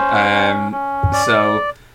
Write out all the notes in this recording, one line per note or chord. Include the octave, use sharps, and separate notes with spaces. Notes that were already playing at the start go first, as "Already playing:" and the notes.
Already playing: C#4 C5
C#4
C#4
D5